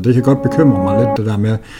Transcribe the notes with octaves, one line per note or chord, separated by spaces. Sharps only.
A1 G#2 C#4